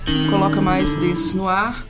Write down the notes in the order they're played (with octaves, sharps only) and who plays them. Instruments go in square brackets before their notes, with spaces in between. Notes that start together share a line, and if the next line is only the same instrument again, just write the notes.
[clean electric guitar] D#3 [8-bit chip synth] C#4
[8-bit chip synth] C4
C#4
C#4
[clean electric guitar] D3 [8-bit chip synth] D4
[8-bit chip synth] D#4
E4